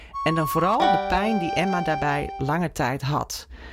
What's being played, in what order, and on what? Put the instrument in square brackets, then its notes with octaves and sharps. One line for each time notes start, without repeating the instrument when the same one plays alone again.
[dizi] C#6
[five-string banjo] G3 F#4 B5 [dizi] G5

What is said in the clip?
En dan vooral de pijn die Emma daarbij lange tijd had.